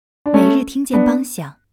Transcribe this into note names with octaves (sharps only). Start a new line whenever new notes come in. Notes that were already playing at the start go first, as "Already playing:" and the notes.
D4
A3 C#4
B3 D4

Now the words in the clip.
每日听见梆响。